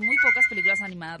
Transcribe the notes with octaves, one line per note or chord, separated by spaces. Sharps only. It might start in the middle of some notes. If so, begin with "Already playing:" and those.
C7
C#7
F#6
C7